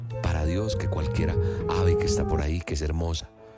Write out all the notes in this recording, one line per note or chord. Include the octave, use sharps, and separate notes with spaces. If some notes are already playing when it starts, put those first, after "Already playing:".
Already playing: A#2
C5
E2
G2 A#4
A#2
G#2
F2 G#4
A#4
E2 G#4
F2
G2
G#2
G4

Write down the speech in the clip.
para Dios que cualquiera ave que está por ahí, que es hermosa.